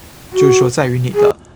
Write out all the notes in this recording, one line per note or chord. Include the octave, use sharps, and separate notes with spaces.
F#4
G#4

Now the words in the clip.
就是说在于你的